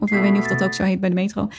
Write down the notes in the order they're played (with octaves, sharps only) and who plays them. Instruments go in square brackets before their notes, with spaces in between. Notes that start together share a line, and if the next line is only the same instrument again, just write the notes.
[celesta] C7
[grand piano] B2 A3 E4 [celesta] B6
[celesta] A6